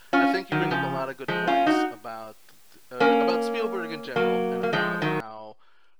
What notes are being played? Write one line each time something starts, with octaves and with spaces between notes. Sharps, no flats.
C#4 F4
D#3 F#3
C#3 F3
F3 G#3
C#4 F4
D#4 F#4
A#3 C#4
F#3 A#3
A#3
F3 G#3
D#3 F#3